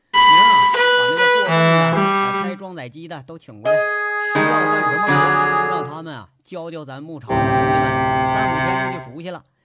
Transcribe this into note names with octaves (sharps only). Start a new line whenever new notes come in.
B5
B4
B4
E3
G3
G#4 D#5
D#3 G3 G#3
F2 D3 F#3
D1 A1 C3 G4